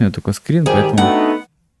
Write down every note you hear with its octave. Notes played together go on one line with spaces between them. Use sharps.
G#1 D#3 G3 G4 G#4 C5 G#5
A3 B3 D4 D#4 F#4 F#5